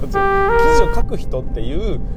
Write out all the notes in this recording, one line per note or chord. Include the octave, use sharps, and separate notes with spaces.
G4
A#4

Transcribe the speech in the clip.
記事を書く人っていう